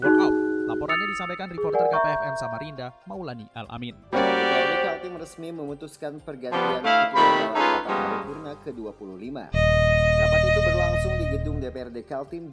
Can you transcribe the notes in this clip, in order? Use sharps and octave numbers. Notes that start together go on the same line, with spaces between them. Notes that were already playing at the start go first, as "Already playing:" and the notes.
D#4 F#4 G#4 F#6
D#6 E6 A6 C#7 F7
G#4
A#4 D5 F#5 G#5
E5 A#5 C#6 G6
G3 A#3 C#4 F#4 G4 C5 D5
F3 G3 B3
D3 A3 E4 F5
C3 D#3 A3 B5
C#4 D#4 F4 G#4 A4 B4
F3 G3 G#3 A#3 B3 C#4
D#1 D#5